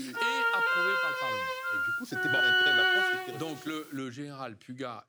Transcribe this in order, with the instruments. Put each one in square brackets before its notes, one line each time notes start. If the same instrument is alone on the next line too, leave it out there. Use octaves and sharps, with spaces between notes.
[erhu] A#4 [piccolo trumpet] F6
[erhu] C5
C5
[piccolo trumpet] F6
[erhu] F#4 [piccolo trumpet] F#6